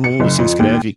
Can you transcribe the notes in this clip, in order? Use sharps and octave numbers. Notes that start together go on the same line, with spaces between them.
C#7
F#1
F2
D#2